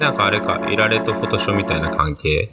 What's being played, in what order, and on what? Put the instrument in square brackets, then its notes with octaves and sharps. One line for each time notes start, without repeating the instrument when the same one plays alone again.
[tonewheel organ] F#3 A3 C#4 E4 F4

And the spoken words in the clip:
なんかあれか、イラレとフォトショーみたいな関係？